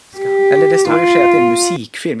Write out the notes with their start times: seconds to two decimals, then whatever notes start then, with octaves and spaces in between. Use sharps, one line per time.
0.18 G4
0.89 F4